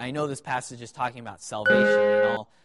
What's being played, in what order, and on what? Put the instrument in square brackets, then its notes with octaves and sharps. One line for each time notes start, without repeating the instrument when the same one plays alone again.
[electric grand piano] G#3 F#6 [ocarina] C5